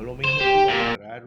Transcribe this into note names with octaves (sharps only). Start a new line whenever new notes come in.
C5
G4
A#2